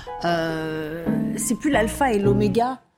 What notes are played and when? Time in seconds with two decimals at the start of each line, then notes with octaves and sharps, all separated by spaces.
0.07 B4 F#5 G#5
0.50 G4
1.06 D#3 G3 A3 C4 D4 D#4
1.41 C6
1.73 A#1 D#4 D#5
2.23 A#1 B2 C#4 A#4 G#5